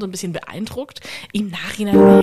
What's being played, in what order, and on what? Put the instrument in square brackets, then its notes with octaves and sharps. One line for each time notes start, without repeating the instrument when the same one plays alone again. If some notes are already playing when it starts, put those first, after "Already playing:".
[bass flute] G3 [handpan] D4 G4 A#4